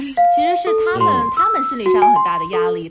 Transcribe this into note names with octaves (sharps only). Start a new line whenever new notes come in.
F5
A4
C6
E6
F#4
G#5
C6
A4